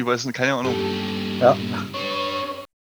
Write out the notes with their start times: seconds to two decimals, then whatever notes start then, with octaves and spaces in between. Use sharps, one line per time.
0.64 G2 C#3 G4 A4
1.94 D4 B4 C#5